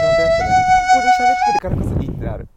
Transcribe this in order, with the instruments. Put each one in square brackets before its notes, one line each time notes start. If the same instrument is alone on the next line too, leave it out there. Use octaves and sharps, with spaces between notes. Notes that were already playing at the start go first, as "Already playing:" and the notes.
Already playing: [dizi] E5
F#5
G#5